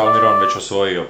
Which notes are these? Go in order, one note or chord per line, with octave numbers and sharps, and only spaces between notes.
D5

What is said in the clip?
Almiron već osvojio